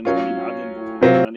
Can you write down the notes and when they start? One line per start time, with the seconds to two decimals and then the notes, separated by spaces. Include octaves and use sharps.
0.05 F#3 C#4 F4
1.01 C3 F#3 C4 F4